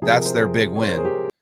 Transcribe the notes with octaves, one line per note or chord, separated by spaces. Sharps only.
C3 F3 G#4
A#4
C5
G#4
C#5
C5
A#4
G#4
G4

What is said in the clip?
that's their big win.